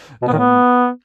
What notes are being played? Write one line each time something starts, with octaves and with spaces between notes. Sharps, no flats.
B2
B3
D#3
B3